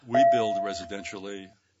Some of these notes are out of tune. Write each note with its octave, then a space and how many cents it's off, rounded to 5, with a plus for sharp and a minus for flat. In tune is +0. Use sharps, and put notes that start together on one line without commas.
F5 -45